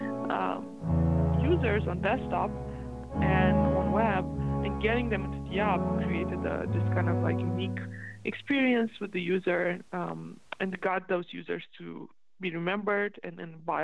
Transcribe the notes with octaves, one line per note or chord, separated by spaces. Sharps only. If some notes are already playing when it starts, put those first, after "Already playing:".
Already playing: B2 A3 C#4
E2 C#3 E3
C#2 B2 G#3 B3
D#2 C#3 G#3 C#4
C#2 C#3 G#3 C#4
E2 C#3 F#3 A3 C#4
G#2 F#3 B3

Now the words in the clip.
um, users on desktop and on web and getting them into the app created a, this kind of like unique experience with the user um, and got those users to be remembered and then buy